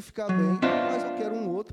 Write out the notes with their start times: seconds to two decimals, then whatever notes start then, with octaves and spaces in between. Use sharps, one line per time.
0.29 F#3
0.62 B3 C4 D4 F4 D#5 E5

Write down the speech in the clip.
ficar bem, mas eu quero um outro